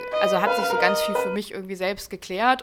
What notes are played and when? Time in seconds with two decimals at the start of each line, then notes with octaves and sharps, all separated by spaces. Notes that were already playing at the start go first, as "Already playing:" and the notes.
Already playing: B4
0.12 D#5
0.47 B4 F5
0.58 B4
0.70 A#4
0.81 D#5
1.15 B4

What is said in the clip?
also hat sich so ganz viel für mich irgendwie selbst geklärt.